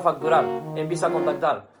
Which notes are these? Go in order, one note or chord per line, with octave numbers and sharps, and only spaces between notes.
C#3 A#3 F#4
D#3
F#2 F#3 C4 F4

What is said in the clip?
facturar, empieza a contactar,